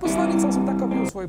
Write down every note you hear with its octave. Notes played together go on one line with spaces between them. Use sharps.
C3 E3 G3 E4
C4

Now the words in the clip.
poslanik, sallallahu takav bio u svojoj